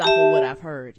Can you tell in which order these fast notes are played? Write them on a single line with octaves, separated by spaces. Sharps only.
A5 G4 E5